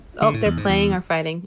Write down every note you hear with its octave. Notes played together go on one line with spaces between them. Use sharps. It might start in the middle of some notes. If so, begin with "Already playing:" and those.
D3
A2
E2
G#2
E2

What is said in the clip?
Oh, they're playing or fighting.